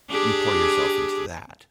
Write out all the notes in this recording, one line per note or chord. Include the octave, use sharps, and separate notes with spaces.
D4 G4 G#4